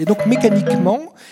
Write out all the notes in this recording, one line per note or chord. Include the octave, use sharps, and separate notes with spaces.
D#5
D#3 D5
G#3 B3 D#5
D#3 D5
G#3 B3 B4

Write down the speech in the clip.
Et donc mécaniquement,